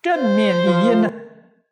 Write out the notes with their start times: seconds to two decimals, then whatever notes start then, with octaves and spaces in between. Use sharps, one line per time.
0.15 C5
0.65 F3 F4